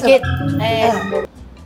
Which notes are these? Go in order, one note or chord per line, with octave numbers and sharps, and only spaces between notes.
F#5
F2 C3 E6 G6 G#6
G#2 D3 D#3 C#4
A4
G3 D#6 A#6
G4 A4 C5 D5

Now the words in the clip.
Porque é, É.